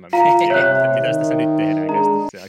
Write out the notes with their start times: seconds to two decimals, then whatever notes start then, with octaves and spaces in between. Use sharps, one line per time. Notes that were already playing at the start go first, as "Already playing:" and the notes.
0.13 F4 F5 A#5
0.50 C3 C#5 E5 F#6
1.01 D#3
1.89 G#3 D4 A#5